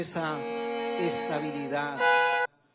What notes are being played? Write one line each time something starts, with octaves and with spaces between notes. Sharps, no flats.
A#3 C#4
B4 F5 G#5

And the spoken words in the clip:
esa estabilidad.